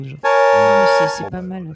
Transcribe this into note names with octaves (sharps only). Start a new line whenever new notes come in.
A#4 C#5 G#5 A5